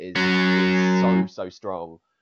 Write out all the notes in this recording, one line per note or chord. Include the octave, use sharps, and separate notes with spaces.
F#3 C#4